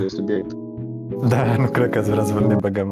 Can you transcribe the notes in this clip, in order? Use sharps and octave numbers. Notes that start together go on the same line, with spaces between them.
B2 A#3 E4 G#4
A#2 A#3 D#4
B2 G3 B3 E4
A#2 G3 B3 G4 B4
E3 A#3 C#4 G#4 C#5
G3 C#4 E4
G#3 C#4 G#4
B2 G#3 D#4 G4 C#5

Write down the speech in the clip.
de subiect. Da, nu cred că ați vrea să ne băgăm